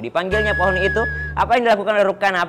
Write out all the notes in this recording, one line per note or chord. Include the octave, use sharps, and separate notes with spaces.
D2 G#6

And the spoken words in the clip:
Dipanggilnya pohon itu, apa yang dilakukan oleh Rukana?